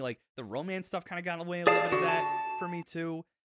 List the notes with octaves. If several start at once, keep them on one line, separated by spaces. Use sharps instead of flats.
G#4 D5 F5 A5
D3 F#4
A5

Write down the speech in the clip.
Like the romance stuff kind of got in the way a little bit of that for me too.